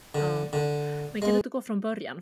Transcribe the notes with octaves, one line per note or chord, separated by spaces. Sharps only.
D3
D3
G#3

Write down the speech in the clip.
Ja. Men kan du inte gå från början?